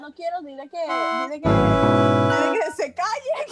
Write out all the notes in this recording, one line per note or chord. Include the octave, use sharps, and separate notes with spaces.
E4 F#5 C6
G#1 A2 F#3 C#4 E4 B4
G#2 B2
A#5 F#6